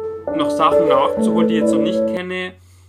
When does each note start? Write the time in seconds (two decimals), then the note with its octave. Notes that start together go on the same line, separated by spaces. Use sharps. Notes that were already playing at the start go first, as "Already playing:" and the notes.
Already playing: A4
0.27 D4
0.72 A4 D5
0.86 B4
0.94 C#5
1.16 A3 B4
1.30 A4
1.38 B4
1.61 E4 D5
1.68 C#5
1.76 B4
1.83 C#5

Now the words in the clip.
noch Sachen nachzuholen, die ich jetzt noch nicht kenne.